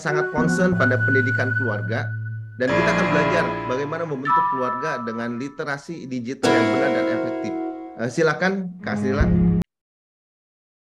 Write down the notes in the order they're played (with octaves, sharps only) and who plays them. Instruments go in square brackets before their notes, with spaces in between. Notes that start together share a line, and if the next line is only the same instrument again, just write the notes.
[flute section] F#4 F#6
[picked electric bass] F3 B3
[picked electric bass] A2 [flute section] F#6
[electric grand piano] A#1 D5 G#6 [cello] D4 G#4 [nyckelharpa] E4 F4
[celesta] B5 D6 E6 A6
[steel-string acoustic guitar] E4 F#4 A#4 C5 E5 F#5
[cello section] G#2 G#3
[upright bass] F3